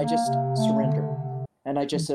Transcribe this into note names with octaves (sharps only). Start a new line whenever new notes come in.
A#3
C3
A3
D3
C3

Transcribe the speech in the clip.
I just surrender. And I just mm-hmm.